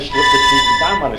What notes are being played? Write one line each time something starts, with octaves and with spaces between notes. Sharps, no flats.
B5 A6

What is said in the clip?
Strippe zieht und da mal eine